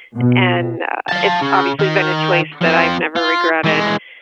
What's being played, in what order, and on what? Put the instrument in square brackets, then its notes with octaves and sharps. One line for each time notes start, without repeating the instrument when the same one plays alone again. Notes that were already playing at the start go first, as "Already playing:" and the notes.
[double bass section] B2
[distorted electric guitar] F5 A5
C#3
D#3
F3 C4
F4
E3 G#3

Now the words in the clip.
And uh, it's obviously been a choice that I've never regretted.